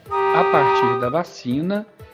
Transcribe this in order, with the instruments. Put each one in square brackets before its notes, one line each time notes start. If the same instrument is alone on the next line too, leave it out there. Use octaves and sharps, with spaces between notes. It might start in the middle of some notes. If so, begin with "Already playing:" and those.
[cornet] G4 [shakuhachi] A#5 [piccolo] D#6